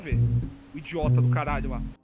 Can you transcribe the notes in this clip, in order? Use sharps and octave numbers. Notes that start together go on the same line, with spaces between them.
B1 A#2
C#4
B2 B3
F1 D3